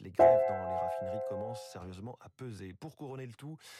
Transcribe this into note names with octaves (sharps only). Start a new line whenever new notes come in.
C5 E5 F#5 G#5